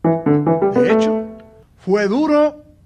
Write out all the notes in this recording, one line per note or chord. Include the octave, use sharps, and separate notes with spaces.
E3
D3
E3
G3
B3
A3